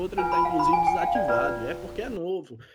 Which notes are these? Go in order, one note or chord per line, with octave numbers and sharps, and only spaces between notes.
D4 F4 B4 G#5
B5
F5
B5
G#5
G5
F5
D5
F4 B4 D5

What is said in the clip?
outra ele está inclusive desativado, e é porque é novo,